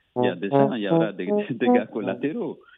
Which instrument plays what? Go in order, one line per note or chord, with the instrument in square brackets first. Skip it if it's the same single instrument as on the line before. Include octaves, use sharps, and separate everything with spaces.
[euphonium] B2
C#3
E3
G#3
B3
B2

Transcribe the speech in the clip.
Il y a des gens, il y aura des dégâts collatéraux